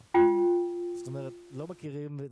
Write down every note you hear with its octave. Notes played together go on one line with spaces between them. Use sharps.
F4 G5